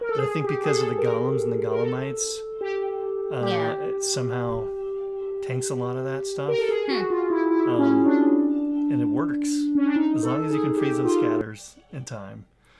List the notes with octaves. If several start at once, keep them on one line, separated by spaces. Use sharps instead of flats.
A#4
A4
G#4
G4
G#4
A4
A#4
A#4
A4
G4
G4
A#4
A4
G#4
F#4
F4
E4
E4
C#4
D4
C#4
D4
D#4
A4
G#4
G4
F4